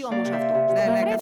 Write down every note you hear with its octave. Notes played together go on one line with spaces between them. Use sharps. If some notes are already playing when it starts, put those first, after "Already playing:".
A#3 D5 F5
C3
C5 E5
C3
C3
C3
A#3
G3